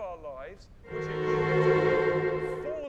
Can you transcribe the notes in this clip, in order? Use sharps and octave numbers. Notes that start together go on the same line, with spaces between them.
D#3 F#4 A4 A#4 C5